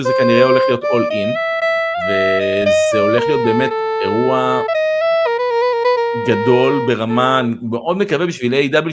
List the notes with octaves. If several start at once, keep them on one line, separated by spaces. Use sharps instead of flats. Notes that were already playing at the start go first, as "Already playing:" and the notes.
C5
D5
D#5
E5
E5
F5
E5
D#5
D#5
D5
A#4
A4
A4
E5
D#5
E5
A#4
B4
A#4
B4
A#4
B4
A#4
A#4
A4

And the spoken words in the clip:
זה כנראה הולך להיות all in, וזה הולך להיות באמת אירוע גדול ברמה, אני מאוד מקווה בשביל A.W.